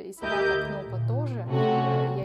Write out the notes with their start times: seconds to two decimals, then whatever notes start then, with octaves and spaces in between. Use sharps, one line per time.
0.22 D2 E4 G4 A#4 D#5 G6
0.54 D2
0.90 A#2
1.46 C3 A3 C#4 F#4